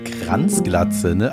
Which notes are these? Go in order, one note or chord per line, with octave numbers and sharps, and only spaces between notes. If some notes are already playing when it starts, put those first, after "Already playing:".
Already playing: A#2 A#3
G#3
G#3
G3
F3
G#2 G#3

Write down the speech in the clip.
Kranzglatze, ne?